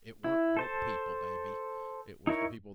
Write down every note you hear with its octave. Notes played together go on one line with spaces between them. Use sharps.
E4
A4 C5 A5
D#4 E4 A#4 C#5